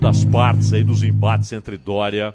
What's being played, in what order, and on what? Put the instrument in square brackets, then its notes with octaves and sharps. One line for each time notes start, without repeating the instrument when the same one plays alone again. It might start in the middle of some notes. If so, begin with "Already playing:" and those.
[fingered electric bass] G#2 B2 D#3